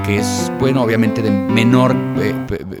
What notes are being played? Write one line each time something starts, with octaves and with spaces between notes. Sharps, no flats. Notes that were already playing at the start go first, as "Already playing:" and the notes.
Already playing: G2
B3
F3
B2
A3
C4
C4
G3
G3
C3
C3